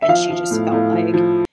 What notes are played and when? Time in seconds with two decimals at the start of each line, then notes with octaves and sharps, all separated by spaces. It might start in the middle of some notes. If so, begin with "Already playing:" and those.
0.02 E5
0.08 F3 F5
0.30 F3
0.51 A2
0.72 A2
0.93 F3
1.14 F3